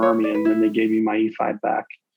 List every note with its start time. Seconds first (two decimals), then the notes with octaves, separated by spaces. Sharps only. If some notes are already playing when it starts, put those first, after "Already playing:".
0.03 C#5
0.13 C#5
0.24 D5
0.34 B4
0.45 E4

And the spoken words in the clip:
army, and then they gave me my E5 back